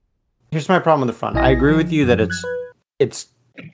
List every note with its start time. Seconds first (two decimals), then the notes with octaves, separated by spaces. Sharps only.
1.33 A#1 B2 E4 D#5 G#5 A#6
1.69 F3
2.03 F#2 F3
2.30 F#6 G#6
2.44 B4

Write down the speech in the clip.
Here's my problem with the front. I agree with you that it's, it's,